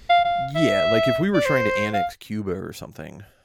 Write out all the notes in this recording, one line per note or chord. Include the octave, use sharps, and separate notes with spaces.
F5
F5
E5
D5
C5
F5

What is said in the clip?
Yeah like if we were trying to annex cuba or something